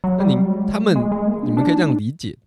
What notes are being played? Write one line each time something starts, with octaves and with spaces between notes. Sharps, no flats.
F#3
G3
F#3
G#3
G#3
G#3
A#3
D4
D4
D#4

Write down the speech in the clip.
那您他们你们可以这样理解。